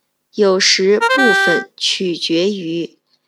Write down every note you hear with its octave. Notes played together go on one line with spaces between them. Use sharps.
A#4
C5
G4